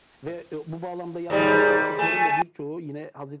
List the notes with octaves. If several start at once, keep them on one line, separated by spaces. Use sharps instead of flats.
D#2 G#2 G3
A3 G#5